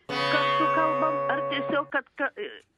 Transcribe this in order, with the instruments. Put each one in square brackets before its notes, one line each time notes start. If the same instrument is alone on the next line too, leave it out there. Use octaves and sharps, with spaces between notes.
[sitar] C#3 B3